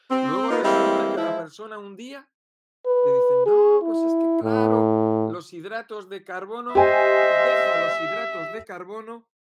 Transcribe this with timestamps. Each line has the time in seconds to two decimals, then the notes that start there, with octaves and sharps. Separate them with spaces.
0.11 C4
0.51 A#3 B3 D#4 F4
0.64 E3 G3 G#3 A#3 C4 E4
1.18 E3 F3 G#3 E4
2.86 B4
3.46 G#4
3.83 E4
4.42 A2
6.75 G4 C5 D#5 E5 G#5 C6